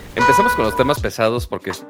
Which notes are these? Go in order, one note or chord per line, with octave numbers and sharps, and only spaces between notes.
B4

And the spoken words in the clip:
Empecemos con los temas pesados porque,